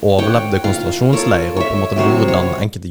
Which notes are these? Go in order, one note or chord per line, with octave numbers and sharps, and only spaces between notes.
C#5 F#5 G5
F4 F5 A#5
F4 A4 A#4 C#5
C#5 E5
C3 F#3 C5 C#5
C#5